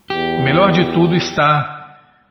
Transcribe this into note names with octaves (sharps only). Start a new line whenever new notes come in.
E2 G4